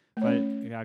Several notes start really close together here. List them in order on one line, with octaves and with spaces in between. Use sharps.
A3 C#5 C#4